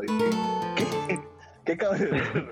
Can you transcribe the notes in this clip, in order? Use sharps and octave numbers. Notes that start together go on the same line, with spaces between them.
A3 B4
A#4
F#3
A4
B3
F3
D3 G#4
A4